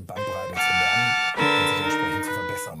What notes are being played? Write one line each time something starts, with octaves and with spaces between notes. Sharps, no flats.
C5
F#5 A5 D6 F6
D3 A#4 B4 E6 A6
D#4 A#4
B4